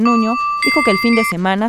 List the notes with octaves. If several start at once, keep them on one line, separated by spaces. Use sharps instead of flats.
D6
C7
D7